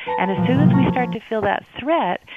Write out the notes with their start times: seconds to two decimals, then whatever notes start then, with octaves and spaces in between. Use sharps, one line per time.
0.06 B4 A5 A#5 C6
0.35 A#2 E3 F3 G3 G4
0.54 C2 A2 C3 F3 F#3 A#3
0.72 A5 A#5 C#6 F6 G#6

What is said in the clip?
And as soon as we start to feel that threat,